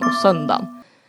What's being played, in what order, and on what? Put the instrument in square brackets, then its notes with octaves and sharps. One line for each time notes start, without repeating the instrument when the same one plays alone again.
[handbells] B3 D6